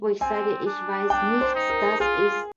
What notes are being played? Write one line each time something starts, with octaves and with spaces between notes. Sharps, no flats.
C4 G#5
D4
D4 G5
C5
D#4
A#4
F4 G#4